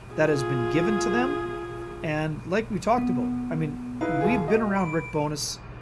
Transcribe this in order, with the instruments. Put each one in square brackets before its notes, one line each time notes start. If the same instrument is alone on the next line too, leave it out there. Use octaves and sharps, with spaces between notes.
[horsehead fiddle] F4 G#4
[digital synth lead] B3
[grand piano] D#4 E4 B4 [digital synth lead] F5
[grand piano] D#2 G#4
F#4 D#5
[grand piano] B5 [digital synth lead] D7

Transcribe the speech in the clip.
that has been given to them. And like we talked about, I mean, we've been around Rick Bowness